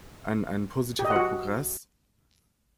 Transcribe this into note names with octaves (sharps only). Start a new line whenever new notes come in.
G4
D#5
F#5
F#4